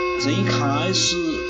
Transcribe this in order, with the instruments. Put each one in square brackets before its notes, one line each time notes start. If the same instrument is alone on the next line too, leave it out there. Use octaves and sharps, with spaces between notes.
[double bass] A#2 C#4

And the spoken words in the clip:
从一开始